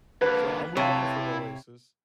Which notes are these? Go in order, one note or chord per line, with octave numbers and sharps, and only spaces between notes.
D3 A#3 B4
C3 E4 C#5 F5 A5